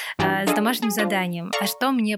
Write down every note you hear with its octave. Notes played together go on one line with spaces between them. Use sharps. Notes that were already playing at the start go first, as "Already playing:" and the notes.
G2 E3 F#4 G4 G5 A5
D4 F4 G#4 A4 D#5
G#4
D4 F4 C5
A4 D5 F5 A#5 C#6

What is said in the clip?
э, с домашним заданием? А что мне